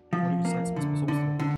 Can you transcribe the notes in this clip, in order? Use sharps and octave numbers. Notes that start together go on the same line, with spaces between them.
F3
A#3
D3
D3
D3